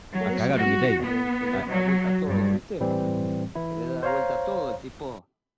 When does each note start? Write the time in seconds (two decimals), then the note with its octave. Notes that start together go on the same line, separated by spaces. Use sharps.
0.14 F#3
0.56 F#4
1.03 B3
1.71 F#3
2.27 G2
2.80 A2 E3 G3 C4
3.55 E3 E4
4.03 C5 C#5 F5 A#5